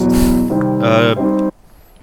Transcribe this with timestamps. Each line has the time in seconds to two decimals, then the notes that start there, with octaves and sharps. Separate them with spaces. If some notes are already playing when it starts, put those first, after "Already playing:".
Already playing: E2 B2 F#3
0.50 C3 D#3 G3 C4
1.16 G3 C4 D#4 G4 C5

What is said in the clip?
Äh.